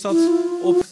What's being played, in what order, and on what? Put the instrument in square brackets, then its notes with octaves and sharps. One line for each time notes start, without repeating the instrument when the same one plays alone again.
[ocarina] E4
F4